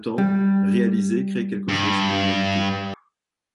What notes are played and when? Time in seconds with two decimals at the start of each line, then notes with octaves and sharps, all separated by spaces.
0.18 G3
1.68 G2